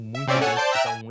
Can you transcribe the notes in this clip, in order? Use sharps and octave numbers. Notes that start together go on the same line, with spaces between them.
E5
C3 C4 C#4 D5 E5
A4 C#5 F#5 G#5
C5 D5 A5 G6
E5 G5 A#5 E6 F#6 D7
G#5